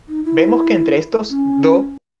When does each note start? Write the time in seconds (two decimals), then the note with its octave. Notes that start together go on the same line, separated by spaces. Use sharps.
0.09 D#4
0.25 E4
1.30 C#4